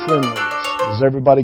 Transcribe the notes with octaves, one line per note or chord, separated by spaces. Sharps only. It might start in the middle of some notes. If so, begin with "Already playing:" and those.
Already playing: D4 F4
D#5
D5
D4 F#4 A4 D5
D5
C#5
C5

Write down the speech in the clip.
friendliness. Does everybody